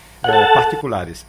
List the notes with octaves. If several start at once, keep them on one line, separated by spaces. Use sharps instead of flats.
A4 F#5 A5